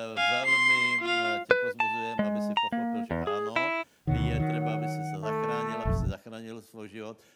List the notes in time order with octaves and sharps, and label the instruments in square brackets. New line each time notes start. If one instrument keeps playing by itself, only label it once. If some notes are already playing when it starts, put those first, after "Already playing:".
[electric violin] F5 G#5
C6 C7
F4 F5
[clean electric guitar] B4
A5
G#3
A#5
A#3
E2
G#4
E4
[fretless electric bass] D2 B2 D#3 [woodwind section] F#3 F#5
[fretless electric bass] D#3
[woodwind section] A3 A4
[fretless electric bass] F#1 B1 F2